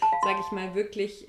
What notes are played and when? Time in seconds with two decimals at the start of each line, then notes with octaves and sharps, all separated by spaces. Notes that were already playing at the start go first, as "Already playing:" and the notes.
0.02 A5
0.12 F5
0.23 C6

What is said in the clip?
sage ich mal wirklich